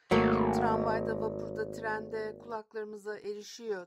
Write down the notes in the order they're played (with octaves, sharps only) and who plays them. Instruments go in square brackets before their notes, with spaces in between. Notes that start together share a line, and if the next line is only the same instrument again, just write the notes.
[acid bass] G#1 [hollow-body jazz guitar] F#3 A3 A#3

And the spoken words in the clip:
Şimdi tramvayda, vapurda, trende kulaklarımıza erişiyor.